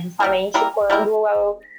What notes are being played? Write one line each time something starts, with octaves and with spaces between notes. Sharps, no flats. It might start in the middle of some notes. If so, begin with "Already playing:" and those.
G3 A#3 E4 A#4
G3 A#3 E4 A#4
G3 A#3 E4 A#4